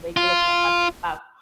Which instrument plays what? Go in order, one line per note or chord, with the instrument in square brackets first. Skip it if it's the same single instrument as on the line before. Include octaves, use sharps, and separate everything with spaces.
[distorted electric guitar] F4